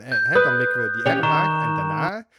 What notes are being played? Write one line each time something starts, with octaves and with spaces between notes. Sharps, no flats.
G6
B4 D#6 F#6
C#4 G4 C#5
D#3 A#5 C#6 E7